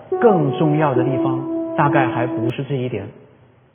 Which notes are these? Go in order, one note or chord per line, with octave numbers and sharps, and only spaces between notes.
F#4
E4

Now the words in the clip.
更重要的地方，大概还不是这一点。